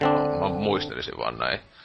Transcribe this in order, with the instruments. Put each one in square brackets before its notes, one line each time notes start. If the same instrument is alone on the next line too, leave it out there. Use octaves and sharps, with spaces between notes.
[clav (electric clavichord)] D3 C4 D4